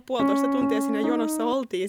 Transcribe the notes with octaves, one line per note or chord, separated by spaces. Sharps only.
C#4
C#4
D#4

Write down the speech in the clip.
puolitoista tuntia siinä jonossa oltiin